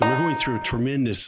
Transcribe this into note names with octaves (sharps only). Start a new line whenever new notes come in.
D#4